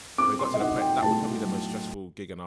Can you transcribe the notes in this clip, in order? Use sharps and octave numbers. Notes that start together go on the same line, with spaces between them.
C4 D6
C6
D#5
D#4 F#5
G5
A2 A5
F#3